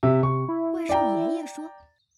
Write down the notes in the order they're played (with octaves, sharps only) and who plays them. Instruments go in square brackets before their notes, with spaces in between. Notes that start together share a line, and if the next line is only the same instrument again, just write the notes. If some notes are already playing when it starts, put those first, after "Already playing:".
[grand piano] C3 [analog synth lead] E5
[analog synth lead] C3 [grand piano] C#6
[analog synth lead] E4
[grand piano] D5 G5 A#5